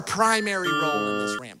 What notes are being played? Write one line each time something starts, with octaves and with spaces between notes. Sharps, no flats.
A6
D3 D6 F6 G7
G#2